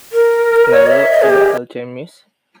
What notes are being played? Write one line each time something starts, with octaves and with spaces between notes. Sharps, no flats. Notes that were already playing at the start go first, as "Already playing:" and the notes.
A#4
C#5
D#5
E5
D#5
G#4
G4